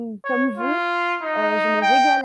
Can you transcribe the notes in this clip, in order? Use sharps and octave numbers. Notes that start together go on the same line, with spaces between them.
C#5
F4
D#4
G5